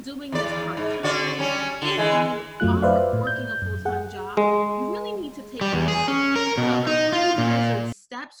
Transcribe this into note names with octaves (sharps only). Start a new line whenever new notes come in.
E2 D5
G#2
D3 F#4 D5
G3 C#4
D3
E3 G#3
F#2 F#3 A3 F4 F#6
B4 C5 D5 E5 F5
A2
G6
F#2
G#4 F#5
G#3
G3
E2
G#4
C#4
A#4
B2
D#4
F4
A#2